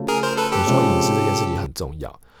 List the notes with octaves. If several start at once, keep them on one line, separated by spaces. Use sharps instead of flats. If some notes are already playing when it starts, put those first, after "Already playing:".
Already playing: C#3 F3 A3 C#4 F#4
G#4 A#4
A#4 C5
A4 B4
G4 A4
C3 F3 G#3 C#4